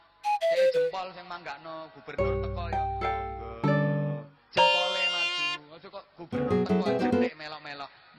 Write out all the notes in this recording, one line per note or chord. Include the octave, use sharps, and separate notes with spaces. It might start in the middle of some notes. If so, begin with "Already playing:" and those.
G#5
E5
C5
B4
B1 G2 G4 C#5
G5
A4 F5 G5
D3 G3 C#4 A4 D5
F4 C5 D5 A#5
D2 C#3 B3
B2 F#3 G#4
F#3 E4 G#4 A4
B2 C4 G#4 E5 G#5
B3 D#4 F#4 A#4 C5 D5
A#3 B3 F4 F#4 A4 C5